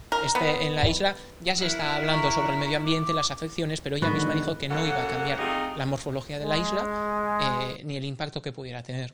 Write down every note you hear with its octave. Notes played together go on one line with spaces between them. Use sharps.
A#4
B3
E4 F#4 A#4
A#5 C#6
D6
G#2 D3 D#3 B3 F#4 B4
F#2 F#3 A#3 A4 F#5
C3 A3 D#4 F4 G4 G#4
G#3